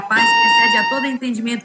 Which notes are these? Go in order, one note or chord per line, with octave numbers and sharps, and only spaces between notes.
A#5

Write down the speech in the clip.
paz que excede a todo entendimento,